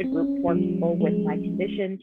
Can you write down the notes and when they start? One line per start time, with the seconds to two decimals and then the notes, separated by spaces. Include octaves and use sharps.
0.04 C4
0.12 C#4
0.48 F3
0.56 G3
1.01 G#3